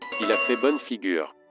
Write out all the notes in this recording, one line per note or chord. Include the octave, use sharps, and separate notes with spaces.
B5
C#5
E5
C#5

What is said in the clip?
Il a fait bonne figure.